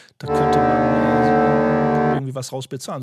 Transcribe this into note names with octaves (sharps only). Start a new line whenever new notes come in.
D#2 D3